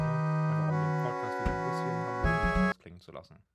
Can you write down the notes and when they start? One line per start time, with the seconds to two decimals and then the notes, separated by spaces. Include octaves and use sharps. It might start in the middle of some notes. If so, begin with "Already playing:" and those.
Already playing: D#3 D#4 G4 B4 D#5
0.69 C#4 F#4 B4
1.46 E3
2.24 E3 G#4 C#5 E5 G#5
2.43 F3
2.55 F#3